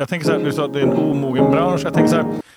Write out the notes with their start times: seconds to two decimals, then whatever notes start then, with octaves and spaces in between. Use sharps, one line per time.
0.25 C#3 F3 G#3 D#4
0.82 C3 F3 A#3 C#4
1.38 D#2 C#3 G#3 C#4 G#4
1.94 A#1 G#2 D#3 A#3 D#4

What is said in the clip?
Jag tänker så här, du sa att det är en omogen bransch. Jag tänker så här,